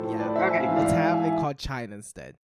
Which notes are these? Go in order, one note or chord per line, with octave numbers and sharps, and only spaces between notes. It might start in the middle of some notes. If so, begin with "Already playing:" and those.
Already playing: A2 F3 A4 C5
B4 D5
C5 E5
G#5
F5
G#2 E3 E5
D5 F5
E5 G#5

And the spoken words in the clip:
Yeah. okay Let's have it called China instead.